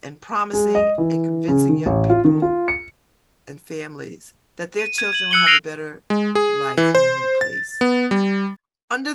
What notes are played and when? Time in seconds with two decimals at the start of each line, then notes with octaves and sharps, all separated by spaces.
0.53 G#3
0.75 D#5
0.98 E3
1.48 C#3
1.69 D#3
1.86 A1
2.10 F4
2.24 D#3
2.42 F4
2.68 C#7
4.79 D#7
4.98 G#6 D#7
5.13 G#6 D#7 F#7
5.31 E6 F#6 C#7 F#7 G7
5.46 F6 A#6 C7 D7 D#7 F7
6.10 G#3
6.35 G#4
6.77 E3
6.95 C5
7.41 A6
7.81 B3
8.11 G3